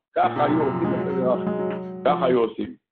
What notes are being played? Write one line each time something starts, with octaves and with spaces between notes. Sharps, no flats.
A#2
C3
F#2
F#2
F3
G#3
F#3
F#3
G#3
F#3
G#3
F#3
F#3
F3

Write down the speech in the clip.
ככה היו עושים השם ירחם. ככה היו עושים.